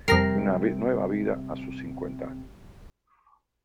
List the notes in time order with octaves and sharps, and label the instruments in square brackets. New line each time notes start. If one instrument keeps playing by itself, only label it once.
[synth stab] F2 A#5 C7 [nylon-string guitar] C3 [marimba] G3 G5 [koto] A#4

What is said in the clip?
una nueva vida a sus 50 años